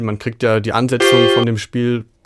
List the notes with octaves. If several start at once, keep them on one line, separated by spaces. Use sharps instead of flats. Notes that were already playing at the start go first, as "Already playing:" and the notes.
F4 G4 C5 C#6 C7 G7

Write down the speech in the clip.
Man kriegt ja die Ansetzung von dem Spiel